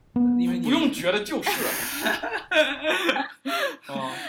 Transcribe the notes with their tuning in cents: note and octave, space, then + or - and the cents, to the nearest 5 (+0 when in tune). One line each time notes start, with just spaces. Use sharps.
B3 -25